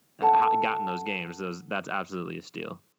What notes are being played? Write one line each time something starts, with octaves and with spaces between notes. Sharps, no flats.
A4 F#5 A5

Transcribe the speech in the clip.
gotten those games, those that's absolutely a steal.